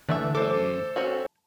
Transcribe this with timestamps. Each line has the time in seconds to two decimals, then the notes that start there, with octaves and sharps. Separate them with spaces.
0.09 D3 E3 A3 D4 E5
0.35 A4 C5 D6
0.96 C4 C#4 F#4